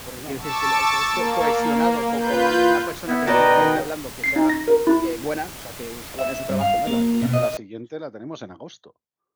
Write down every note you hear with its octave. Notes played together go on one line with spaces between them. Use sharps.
A5 C#6 D6 E6 A6
A#3
F4 B4 G6
B3 E4
B2 F#4 B4 D5 D#5 G5 A5 A#5
D#3
C7
D#4
A#6
A#4
E4
E5
G2
F5
A#3
B2
D#5